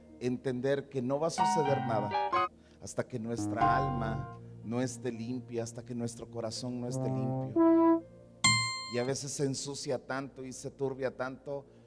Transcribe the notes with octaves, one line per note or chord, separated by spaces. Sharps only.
G#3 F#5 A#5
A2 C3 G5
G4 D5 G#5
F4 C#5 F#5 C6 D#6
G#2
F#1 F5 G5 C6
C3
E4
C6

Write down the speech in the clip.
entender que no va a suceder nada hasta que nuestra alma no esté limpia, hasta que nuestro corazón no esté limpio. Y a veces se ensucia tanto y se turbia tanto